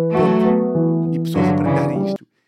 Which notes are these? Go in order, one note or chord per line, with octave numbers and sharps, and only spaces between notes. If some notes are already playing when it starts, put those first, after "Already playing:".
Already playing: E3 B4
F#3 A3 F#4
B3
E3
E3
G2 D3 F#3
C#3 E3 D4
G3